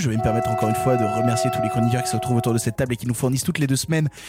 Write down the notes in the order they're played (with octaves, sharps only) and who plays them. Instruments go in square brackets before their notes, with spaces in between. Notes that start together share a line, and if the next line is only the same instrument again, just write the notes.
[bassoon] F#4 [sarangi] E5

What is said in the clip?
Je vais me permettre encore une fois de remercier tous les chroniqueurs qui se retrouvent autour de cette table et qui nous fournissent toutes les deux semaines